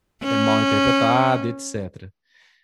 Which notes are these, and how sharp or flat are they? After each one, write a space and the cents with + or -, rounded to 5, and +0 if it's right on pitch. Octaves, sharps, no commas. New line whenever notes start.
C#4 -15